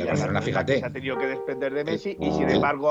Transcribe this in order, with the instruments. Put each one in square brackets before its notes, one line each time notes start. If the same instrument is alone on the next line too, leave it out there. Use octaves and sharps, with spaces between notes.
[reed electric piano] E2 G2 D3
G4 A#4
[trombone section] D#2 F#3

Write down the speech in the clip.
al Barcelona, fíjate. Se ha tenido que despender de Messi y sin embargo